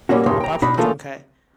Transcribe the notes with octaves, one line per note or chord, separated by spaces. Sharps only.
A#2 G3 A#3 C#4 F#4
E2 G2 A#2 D#3 G#3 C6
G5 A#5
B2 D4 D#4 B5
E3 A3 A#3 F4 G#4 A4